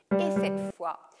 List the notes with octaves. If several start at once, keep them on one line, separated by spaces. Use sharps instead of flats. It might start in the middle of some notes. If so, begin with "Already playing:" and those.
G3
G3